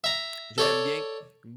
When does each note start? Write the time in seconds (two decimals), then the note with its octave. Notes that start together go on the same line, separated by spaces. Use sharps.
0.04 E5 A#5
0.58 A4 C#5 D5